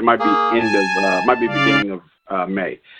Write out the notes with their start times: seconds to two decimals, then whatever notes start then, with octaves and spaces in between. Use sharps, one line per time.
0.19 A#3 G#4
0.58 G#5 A5
1.46 C#3 D5 F5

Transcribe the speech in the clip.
It might be end of uh, might be beginning of uh, May.